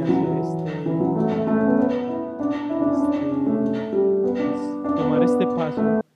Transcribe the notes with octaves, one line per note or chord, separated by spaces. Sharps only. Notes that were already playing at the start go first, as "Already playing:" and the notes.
Already playing: E3
F#3
E3
E3
F#3
A3
A3
A3
C#4
B3
B3
E4
D4
E4
D4
C#4
D4
D4
C#4
A3
G3
B3
D4
D4
B3
B3
A3